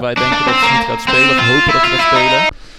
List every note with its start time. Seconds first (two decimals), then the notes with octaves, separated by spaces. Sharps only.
0.17 D4
0.33 D4
0.48 C4
0.62 A#3
1.08 C4
1.39 F4
1.69 E4
1.84 F4
2.00 E4
2.15 D#4